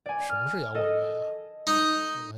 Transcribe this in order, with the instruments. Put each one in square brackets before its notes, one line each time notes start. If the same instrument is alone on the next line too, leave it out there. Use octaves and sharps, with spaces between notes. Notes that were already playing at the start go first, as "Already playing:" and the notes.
[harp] D5 G#5
F6
A4 D#5
[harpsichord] D#4